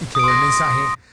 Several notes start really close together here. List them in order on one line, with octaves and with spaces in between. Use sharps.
D#6 D7 C6 A#6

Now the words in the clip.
y qué buen mensaje